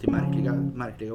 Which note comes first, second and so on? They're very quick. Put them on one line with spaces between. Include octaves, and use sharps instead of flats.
C#4 F3 C#3